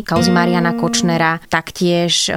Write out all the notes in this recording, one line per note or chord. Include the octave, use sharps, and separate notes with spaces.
A#3